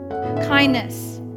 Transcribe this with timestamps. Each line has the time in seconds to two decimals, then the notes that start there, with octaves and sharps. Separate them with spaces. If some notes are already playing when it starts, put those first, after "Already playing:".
Already playing: C#4
0.10 A3 F#5
0.30 D3
0.37 E5
0.50 D2
0.63 E5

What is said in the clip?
kindness,